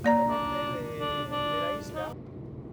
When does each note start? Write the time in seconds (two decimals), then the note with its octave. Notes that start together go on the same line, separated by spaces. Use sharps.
0.04 A#3 D5 A#5
0.24 D4
0.99 D4
1.30 D4
1.94 D#4